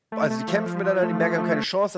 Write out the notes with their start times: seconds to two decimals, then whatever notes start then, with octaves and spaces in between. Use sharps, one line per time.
0.12 A3
0.30 A3
0.48 F3
0.66 F3
0.84 F3
1.02 A3
1.20 F3
1.38 A3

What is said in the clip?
also die kämpfen miteinander, die merken, haben keine Chance.